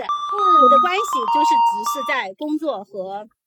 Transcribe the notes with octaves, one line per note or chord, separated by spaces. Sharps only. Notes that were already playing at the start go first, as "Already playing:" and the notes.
D6
D#6
D6
C6
A#5
D6